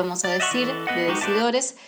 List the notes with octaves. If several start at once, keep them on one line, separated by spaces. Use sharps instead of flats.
D5
D#5 E5 F#5 C#6
E3 A4
B3 B4 D#5 F#5
G#3 D#4 F#4 G4
B4 C5 D5 E5 A5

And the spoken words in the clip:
vamos a decir, de decidores.